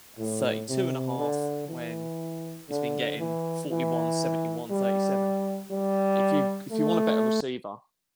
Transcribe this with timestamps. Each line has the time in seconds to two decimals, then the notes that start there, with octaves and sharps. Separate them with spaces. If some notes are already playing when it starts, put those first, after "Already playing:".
0.18 A2
0.69 C3
1.19 D3
1.69 E3
2.70 D3
3.19 E3
3.70 E3
4.71 G3
5.70 G3
6.71 A3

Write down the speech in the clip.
32 and a half when he's been getting 41, 71, 37. If you if you want a better receiver,